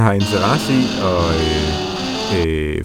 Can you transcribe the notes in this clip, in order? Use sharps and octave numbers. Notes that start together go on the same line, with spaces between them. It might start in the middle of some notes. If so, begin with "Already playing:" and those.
A2 D#4
F#3 A3 C4
A2
F#3 A3 C4
F#2
D#3 G3 D4
F#2 F#4
D#3 G3 D4
G2
F#3 C4
G2 A3 A4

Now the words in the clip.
har interesse i at øh, øh,